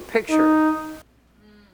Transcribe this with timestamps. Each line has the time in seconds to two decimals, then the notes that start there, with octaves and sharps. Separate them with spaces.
0.30 D#4